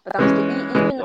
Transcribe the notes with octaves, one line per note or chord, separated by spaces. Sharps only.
E3 G#3 C#4
E3 G#3